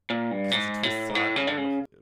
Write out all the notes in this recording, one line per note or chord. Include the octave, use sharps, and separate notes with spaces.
A#2
G2
G#2
A2
G#2
A2
C#3
D3
C#3